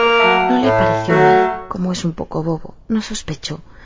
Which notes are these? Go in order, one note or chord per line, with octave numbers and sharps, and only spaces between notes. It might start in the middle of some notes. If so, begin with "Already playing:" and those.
Already playing: A#3 A#4
F#3 A3
A2
F#3 A3